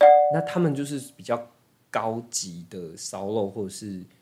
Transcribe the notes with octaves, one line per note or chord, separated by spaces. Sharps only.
D5 F#5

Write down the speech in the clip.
那他们就是比较高级的烧肉，或者是